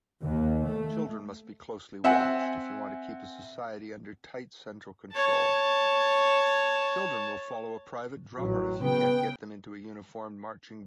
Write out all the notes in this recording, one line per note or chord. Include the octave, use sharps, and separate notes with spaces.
D#2
A3
C4 E5 F#5 G#5
C#5 A5
A1 F#3
C#3 B3 G5